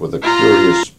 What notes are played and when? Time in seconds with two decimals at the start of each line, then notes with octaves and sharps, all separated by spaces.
0.23 F4 A#5